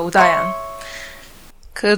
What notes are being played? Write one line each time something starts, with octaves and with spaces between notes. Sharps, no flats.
C#5 E5 C6 C#6